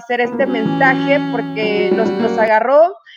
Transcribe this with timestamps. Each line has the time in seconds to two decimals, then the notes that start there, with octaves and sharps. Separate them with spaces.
0.25 B3
0.32 A#3
0.39 G3
0.46 F#3 C#4
0.66 E3
0.84 F#3
1.62 G3 F#4
1.77 F#3
1.91 G3
2.06 G3
2.19 A#3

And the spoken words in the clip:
ser este mensaje, porque los, los agarró